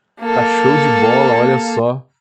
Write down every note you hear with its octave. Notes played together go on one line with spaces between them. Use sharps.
A#3 A4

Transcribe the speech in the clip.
Tá show de bola, olha só.